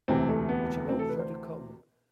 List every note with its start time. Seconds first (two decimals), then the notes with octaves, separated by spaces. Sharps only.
0.08 E1 D2 C3 E3 C4
0.29 A3
0.49 B3
0.89 D2 C3 E3 C4
0.99 A4
1.09 B4
1.19 C5